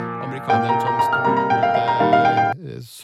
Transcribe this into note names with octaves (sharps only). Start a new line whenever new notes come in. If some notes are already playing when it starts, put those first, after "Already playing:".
Already playing: A#2 F3 A#3
A#2 A#3 G5
A#5
A#5
A#5
F6
C3 G3 A#3 A#5
A#5
G5
F5
F5
A#5
D#3 G3 A#3 F5
F5
G5
G5